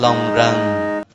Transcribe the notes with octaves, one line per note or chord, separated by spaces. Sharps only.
G#3 D#4